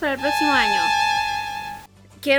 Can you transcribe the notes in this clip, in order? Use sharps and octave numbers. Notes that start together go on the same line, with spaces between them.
G#5 A5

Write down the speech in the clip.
para el próximo año? que